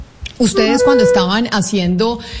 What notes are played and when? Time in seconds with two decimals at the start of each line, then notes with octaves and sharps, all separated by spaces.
0.55 G4
0.67 C#4
0.78 B4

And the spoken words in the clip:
Ustedes cuando estaban haciendo